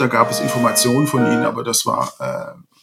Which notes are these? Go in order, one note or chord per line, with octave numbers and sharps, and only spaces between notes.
G#3 A#3 D#5
C#4 D#4 A#4 F#5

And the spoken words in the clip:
Da gab es Informationen von ihnen, aber das war äh,